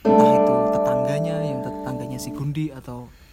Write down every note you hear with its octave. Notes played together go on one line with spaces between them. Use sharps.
G3 A3 D4